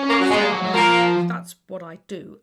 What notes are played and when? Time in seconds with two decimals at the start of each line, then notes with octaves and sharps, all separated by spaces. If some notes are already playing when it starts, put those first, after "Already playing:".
Already playing: C#4
0.09 A#3
0.20 F#3
0.30 G#3 B3
0.41 A#3
0.52 F#3
0.63 F#3
0.74 F3 A#3